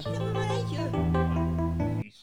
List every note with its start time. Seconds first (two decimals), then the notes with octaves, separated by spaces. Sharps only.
0.06 A2 A4 D5
0.09 E3
0.20 G4 C5
0.35 G4 C5
0.50 G4 C5
0.78 E4
0.93 E3 D4 G4
0.97 E2
1.14 G4 C5
1.36 E4
1.59 E4
1.80 A2 E3 D4